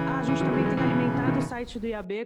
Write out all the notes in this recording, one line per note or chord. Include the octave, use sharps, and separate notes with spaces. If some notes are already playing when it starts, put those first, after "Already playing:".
Already playing: C#3 E3
C#3 E3
D#3 F#3
E3 G#3
F#3
E3 G#3
C#3 E3
B2
C#3
B2
C#3
E3
B2 D#3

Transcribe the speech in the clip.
Ah, a gente também tem alimentado o site do IAB